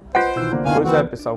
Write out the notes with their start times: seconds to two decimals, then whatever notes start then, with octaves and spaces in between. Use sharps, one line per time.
0.15 F4 B4 C5 D#5 F#5 F#6 D7
0.36 B2 D#3 E3 E6 G6
0.52 D3 A#3 D4 C5
0.65 D2 D#3 B3 D4 E4 F5 G#5
0.85 E3 A#3 C4 F#4 B4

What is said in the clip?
Pois é, pessoal,